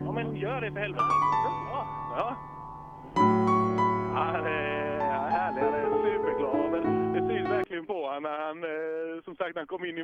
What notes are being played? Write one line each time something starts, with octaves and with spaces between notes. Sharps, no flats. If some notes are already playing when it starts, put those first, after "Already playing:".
Already playing: E2 D3 F#3
D6
C#6
B5
A5
A2 F#3 B5
C#6
B5
A5
G#5
A4
G#4
A4
B4
E4
A2 E3 F#4
F#4
F#4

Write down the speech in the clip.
Ja, men gör det för helvete. Ja. ja. Ja, det är härligt. Han är superglad. Men det syns verkligen på honom när han, eh, som sagt, han kom in i